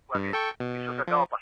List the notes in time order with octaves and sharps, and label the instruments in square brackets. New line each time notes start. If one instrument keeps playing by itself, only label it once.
[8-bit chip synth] G2
A4 G5 C#6
B2
F3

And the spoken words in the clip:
que, que yo sacaba